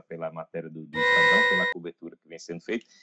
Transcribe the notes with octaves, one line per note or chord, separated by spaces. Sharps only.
B4 C5 A#6